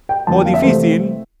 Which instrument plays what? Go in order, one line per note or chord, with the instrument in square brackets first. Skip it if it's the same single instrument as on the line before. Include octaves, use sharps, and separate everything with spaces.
[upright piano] G5
F2 D3 F3 A#3 A5
G5
F5
E5
C3 E3 A3 C5